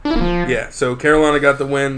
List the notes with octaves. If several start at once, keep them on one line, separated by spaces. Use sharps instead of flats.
D4
E4
A#3
F3